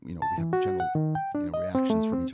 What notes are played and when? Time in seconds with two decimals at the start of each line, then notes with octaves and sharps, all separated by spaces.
0.22 A5
0.38 E3
0.53 F#4
0.80 F#5
0.95 D#3
1.15 G5
1.35 D4
1.54 D#5
1.75 C4
1.90 A3
2.13 C4